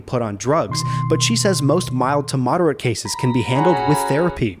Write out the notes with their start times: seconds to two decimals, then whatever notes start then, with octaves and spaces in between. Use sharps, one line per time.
0.69 B2 D#3 C6
3.05 A#5 B5
3.55 C#4 F#4 G#4 C#5 F#5